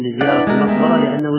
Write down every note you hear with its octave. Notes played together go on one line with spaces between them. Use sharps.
D4 E4 B4 D5 F#5
G#3 A#4
A3 B3 G4 A#4 E5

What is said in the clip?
لزيارة المقبرة لأنه